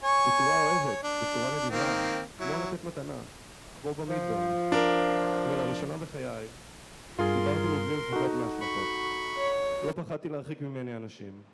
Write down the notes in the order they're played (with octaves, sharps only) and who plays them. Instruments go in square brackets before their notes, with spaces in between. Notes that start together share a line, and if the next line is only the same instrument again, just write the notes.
[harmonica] C#5 G#5 C#6
D4
D#3 A#3 C4
F#3 E4
[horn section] F3
[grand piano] D4 A#4
[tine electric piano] G2 G3 [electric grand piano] F4 G#4 [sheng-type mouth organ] A#4 C6
[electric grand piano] D#4 F#4 [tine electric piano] A4
[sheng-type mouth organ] B5 C#6
[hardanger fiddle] C#5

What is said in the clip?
בצורה אוהבת, בצורה נדיבה, כמו לתת מתנה, כמו במידברן. ולראשונה בחיי, דיברתי מבלי לפחד מההשלכות. לא פחדתי להרחיק ממני אנשים,